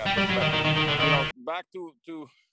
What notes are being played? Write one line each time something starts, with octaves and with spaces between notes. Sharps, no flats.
G3
G3
F#3
D#3
D#3
D#3
D#3
D3
D#3